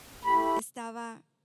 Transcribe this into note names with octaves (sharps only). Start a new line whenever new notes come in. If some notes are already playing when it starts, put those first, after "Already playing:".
A3 E4 G4 B5